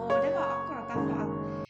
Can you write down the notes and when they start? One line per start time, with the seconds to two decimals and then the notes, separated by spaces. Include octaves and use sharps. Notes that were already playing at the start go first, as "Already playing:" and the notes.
Already playing: F#1 F#3
0.10 C#5
0.95 F#1 F#2 D#3 G#3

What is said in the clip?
Og det var akkurat derfor at